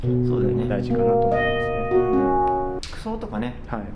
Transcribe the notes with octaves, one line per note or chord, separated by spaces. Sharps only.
B2
A#3
D#5
F#4
C#4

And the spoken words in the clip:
そうだよね。大事かなと思いますね。うん。服装とかね、はい。